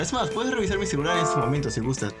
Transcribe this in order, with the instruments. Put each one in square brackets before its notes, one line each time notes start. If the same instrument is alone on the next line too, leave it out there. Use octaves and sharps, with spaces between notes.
[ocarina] A4
[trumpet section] A3 F4 D6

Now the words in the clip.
Es más, puedes revisar mi celular en este momento si gustas.